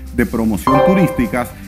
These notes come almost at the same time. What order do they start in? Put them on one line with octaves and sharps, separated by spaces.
C6 D5 G5 C5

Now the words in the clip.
de promoción turísticas